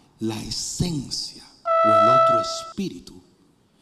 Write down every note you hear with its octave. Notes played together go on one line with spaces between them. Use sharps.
E5